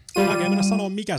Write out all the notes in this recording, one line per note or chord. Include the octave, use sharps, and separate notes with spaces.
G3 F4 D#7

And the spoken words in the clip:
Vaikea mennä sanoa mikä